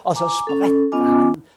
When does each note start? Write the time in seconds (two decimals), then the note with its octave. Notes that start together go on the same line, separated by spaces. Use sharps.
0.15 G#5 A#5 D6
0.47 C#4 A4
0.92 B3 C#4 F4 D#5 G#5 D6